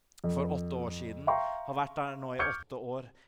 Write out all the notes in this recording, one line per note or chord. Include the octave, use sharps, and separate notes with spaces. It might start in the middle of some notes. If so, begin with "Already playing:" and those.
F2
E5 F5 G5 A#5 C6 C#6
C#6 D6 F6 G6 G#6 C#7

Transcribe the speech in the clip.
for åtte år siden. Har vært der nå i åtte år.